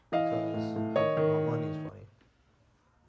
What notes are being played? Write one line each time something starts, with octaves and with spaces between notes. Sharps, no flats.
E3 D#5 F5
E3
A2
A2
D#3 C#5 D#5
D#3